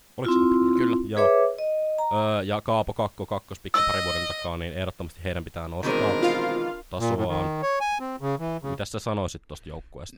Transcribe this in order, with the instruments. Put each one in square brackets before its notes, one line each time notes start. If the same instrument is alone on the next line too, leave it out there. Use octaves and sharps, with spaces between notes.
[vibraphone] C4 E4 F4
G#4 B4 C#5 E5 D6
D#5
A#5
[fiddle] D#5 [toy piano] E6
[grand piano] B2 F#3 C4 [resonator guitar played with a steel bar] D#3 E3 G#3 [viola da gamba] D4 A#4
[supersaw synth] F4 F5
[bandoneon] A#2
A2
D#3
C#5
G#5
C4
C#3
E3
C#3